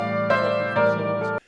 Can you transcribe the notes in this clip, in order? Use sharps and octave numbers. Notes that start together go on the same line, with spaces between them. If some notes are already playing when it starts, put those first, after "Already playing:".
Already playing: A2 E3 G3 D5 F5
C5 E5
A2 E3 G3 A#4 D5
A4